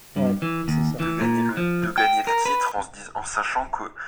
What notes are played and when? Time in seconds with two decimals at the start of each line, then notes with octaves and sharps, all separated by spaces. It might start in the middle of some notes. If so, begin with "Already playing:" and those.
0.16 G2
0.42 E3
0.68 D#2
1.00 E3
1.21 A#2
1.57 F3
1.98 G5
2.27 A#4
2.45 B4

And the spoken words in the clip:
Ouais, De gagner le de gagner le titre en se disant en sachant que